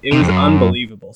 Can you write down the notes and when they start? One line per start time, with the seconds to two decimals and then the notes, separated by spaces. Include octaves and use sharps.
0.12 C3
0.21 F2
0.29 F#2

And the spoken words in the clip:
It was unbelievable.